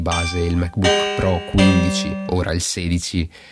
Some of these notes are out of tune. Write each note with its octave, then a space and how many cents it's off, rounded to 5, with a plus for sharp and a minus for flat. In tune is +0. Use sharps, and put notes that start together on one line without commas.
G5 +5 D6 +0
G#3 -40 F#4 +35 G5 -15
G3 -25 C5 +0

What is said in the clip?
base il MacBook Pro 15, ora il 16,